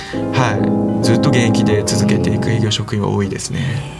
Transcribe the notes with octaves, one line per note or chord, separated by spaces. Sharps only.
G#2 E3 G#3 C4
A#1
G#2 E3 G#3 C4
A#1
G#2 E3 G#3 C4
A#1
G#2 E3 G#3 C4
F2
C3 F3 G#3
F2
C3 F3 G#3